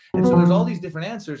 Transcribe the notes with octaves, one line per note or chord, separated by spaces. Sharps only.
F#3
B3
F3